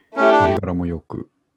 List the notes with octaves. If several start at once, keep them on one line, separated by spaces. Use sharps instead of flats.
A3 C#4 E4 G4
D4